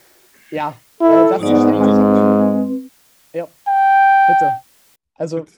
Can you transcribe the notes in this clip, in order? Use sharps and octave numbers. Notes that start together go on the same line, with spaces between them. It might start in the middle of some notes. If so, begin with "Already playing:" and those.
E4 A4
G#2 B3 D#4 D5
G#3 C4 B4
G5